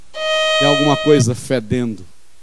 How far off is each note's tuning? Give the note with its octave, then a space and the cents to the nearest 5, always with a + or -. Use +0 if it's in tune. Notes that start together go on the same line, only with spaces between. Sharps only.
D#5 +15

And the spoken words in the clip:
Tem alguma coisa fedendo.